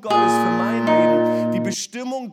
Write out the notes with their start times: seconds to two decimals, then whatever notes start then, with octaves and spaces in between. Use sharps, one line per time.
0.10 A#2 G#4
0.87 D#4